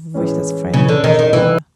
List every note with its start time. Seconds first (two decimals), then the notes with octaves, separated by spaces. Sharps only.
0.14 A2 E3 G#3 C#4
0.74 A2 C#3 E3 G#3 C#4
0.89 D3
1.04 D#3
1.19 D#3
1.33 C2 C3 D#3 E3 G3